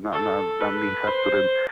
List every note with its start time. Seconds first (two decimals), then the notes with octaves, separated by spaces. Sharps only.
0.13 A4
0.61 B4
1.07 C5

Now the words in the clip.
na, na, na miejsca, w którym